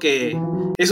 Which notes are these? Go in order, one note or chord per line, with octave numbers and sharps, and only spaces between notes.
D#3
E3
F3
F#3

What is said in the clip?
que... Es